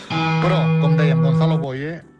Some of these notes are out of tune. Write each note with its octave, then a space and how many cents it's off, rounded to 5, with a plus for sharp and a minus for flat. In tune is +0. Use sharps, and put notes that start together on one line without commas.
E3 -45 G#5 -25